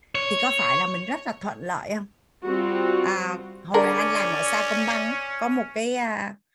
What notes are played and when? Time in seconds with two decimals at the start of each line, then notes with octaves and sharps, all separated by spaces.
0.15 C#5
2.44 G3 C4 F4 F#4
3.74 D3 C#4 G#4 A#4 D5